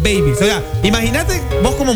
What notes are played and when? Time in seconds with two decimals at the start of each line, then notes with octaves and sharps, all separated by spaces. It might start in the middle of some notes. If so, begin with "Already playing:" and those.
Already playing: F#4 B4
0.14 G#3
0.37 G#3
0.60 D#3
0.83 D#3
1.05 B3
1.28 D#3
1.51 C#3 C#5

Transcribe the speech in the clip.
babies. O sea, imagínate vos como